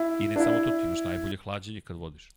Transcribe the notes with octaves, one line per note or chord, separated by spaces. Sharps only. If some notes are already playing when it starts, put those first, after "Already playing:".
Already playing: E4
D4
E4